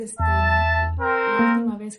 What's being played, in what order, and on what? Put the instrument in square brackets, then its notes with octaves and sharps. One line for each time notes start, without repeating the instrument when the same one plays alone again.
[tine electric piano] E2 [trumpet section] E5 A5
[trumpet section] C4 A#4
[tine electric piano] A#3